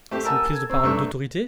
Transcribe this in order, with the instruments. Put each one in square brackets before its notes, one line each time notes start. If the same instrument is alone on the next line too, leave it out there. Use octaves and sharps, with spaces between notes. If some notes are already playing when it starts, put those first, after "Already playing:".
[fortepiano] A3 C4 G4
[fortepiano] A#4 A5 [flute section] F#5 G#5 E6
[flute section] A4 G#6
[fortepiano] C4 [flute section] A#5 C#6 E6
[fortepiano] G2 A3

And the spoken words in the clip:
c'est une prise de parole d'autorité.